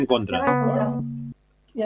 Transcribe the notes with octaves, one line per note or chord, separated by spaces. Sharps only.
C#3 B3
A#3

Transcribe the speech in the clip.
en contra. Esquerra en contra. I